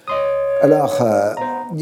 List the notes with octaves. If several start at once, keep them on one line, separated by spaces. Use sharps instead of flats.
C#5 D#5 C6 D#6
B3 C5 A#5